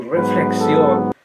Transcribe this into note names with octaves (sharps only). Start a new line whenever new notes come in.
G#2 F#3 B3 B4
A4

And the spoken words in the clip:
reflexión